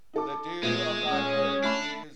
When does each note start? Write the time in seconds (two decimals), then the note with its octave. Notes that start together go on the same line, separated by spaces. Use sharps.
0.14 D#4 A4 D6
0.63 A#2 G#3 A3 B3
1.09 C#4
1.64 A3 D4 B5 F7